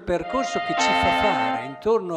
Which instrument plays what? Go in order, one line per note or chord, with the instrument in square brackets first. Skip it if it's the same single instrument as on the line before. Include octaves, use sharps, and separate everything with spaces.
[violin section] D#5 F5
[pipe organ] C4 [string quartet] A4